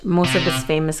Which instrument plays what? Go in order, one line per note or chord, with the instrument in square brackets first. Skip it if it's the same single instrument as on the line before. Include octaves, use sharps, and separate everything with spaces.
[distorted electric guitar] C3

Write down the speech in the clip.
most of its famous